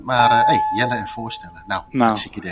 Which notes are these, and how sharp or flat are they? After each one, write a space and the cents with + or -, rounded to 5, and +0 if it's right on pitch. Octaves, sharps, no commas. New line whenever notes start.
A5 -40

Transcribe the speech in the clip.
Maar hey, Jelle en voorstellen. Nou, nou idee.